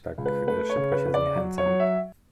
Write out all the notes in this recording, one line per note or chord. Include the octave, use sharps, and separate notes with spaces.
C#2
B4
A3 B4
C#5
C#3
B4
C#3
D5
F#3
C#5
F#3
E5